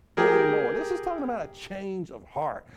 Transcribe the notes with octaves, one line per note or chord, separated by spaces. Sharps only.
G4 G#4 A#4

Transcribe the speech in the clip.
anymore. This is talking about a change of heart.